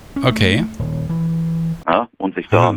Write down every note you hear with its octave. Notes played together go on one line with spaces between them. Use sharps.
C#4
A3
D#1
E3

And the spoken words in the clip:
Okay ja, und sich da hm.